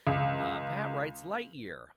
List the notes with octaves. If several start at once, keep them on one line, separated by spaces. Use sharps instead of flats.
C#2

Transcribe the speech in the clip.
Uh, Pat writes Lightyear.